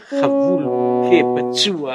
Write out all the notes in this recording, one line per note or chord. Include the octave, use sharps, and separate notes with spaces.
C#4
B2